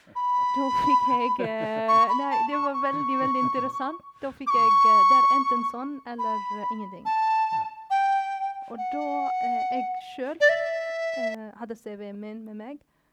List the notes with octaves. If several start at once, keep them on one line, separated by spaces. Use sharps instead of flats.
B5
C#6
B5
A5
C#6
C#6
D6
C#6
B5
A5
G5
F#5
D5
E5